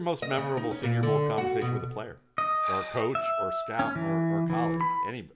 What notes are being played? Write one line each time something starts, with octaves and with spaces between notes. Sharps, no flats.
D#5
C#3
D#4
C#4
A#2
D3
F#4
B2
D#5
E5
C#4
E3
E3
B5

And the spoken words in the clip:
most memorable Senior Bowl conversation with a player, or coach, or scout, or or colleague? Any?